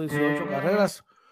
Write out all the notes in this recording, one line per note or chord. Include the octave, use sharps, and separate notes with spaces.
D3
G3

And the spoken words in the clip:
18 carreras,